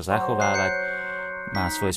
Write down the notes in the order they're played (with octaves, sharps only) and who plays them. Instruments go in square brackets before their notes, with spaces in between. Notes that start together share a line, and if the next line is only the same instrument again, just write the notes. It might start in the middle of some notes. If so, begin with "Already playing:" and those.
[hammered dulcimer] F#3 C5 C#5
[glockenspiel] F#6 C7
G6 C#7
[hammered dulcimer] D#4 [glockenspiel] B6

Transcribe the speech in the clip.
zachovávať, má svoje